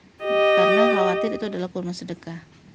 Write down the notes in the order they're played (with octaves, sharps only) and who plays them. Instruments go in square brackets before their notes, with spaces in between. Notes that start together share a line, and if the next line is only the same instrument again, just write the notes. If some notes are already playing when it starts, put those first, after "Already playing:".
[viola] G4 D#5